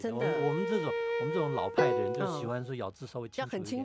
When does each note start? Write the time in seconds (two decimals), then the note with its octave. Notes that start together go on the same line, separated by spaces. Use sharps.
0.21 A#4
1.78 F#4 B4